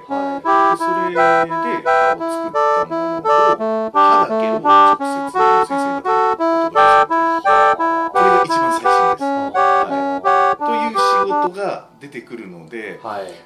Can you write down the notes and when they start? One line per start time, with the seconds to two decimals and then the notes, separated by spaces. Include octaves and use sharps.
0.10 C#4
0.45 E4 G4
0.80 E4
1.15 B4 E5 G5
1.50 E4
1.85 B4 E5 G5
2.20 E4
2.54 A4 D5
2.90 E4
3.24 A4 D5
3.59 A3
3.94 D4 G4
4.29 A3
4.64 D4 G4
5.00 C#4
5.35 F#4 A4
5.70 C#4
6.05 F#4 A4
6.39 E4
6.75 A4 D5 G5
7.10 E4
7.45 A4 D5 G5
7.79 E4
8.15 G4 B4 F#5
8.49 E4
8.84 G4 B4 F#5
9.20 C#4
9.54 G4 C#5 F#5
9.89 C#4
10.24 G4 C#5 F#5
10.60 D4
10.94 G4 B4
11.29 D4